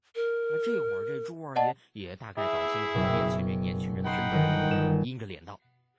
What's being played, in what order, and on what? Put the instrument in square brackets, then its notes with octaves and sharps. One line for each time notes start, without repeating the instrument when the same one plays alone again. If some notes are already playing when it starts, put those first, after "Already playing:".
[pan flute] A#4
[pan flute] D5 [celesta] D#5 F#5 A5
[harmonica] E4 G#4 E5
[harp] F#1 B2
[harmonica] D#4 F#5 G5 [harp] B5 C6
[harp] G1 D#3
G1 E7